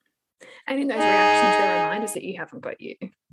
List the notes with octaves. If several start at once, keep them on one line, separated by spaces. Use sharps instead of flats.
D#4 G#4